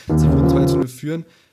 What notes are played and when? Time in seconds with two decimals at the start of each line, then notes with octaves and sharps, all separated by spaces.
0.10 D#2
0.27 C#3
0.43 F3